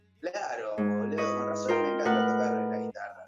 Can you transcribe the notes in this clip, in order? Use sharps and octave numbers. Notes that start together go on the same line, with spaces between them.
G#2
E4 B4 D#5 C#6
F4 A#4 G5
A2 A#4 B4 F#5 F#6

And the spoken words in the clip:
claro, Ledo, con razón me encanta tocar la guitarra.